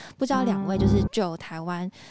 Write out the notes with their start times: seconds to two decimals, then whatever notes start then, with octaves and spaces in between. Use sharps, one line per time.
0.30 G3
0.74 G#1 C#2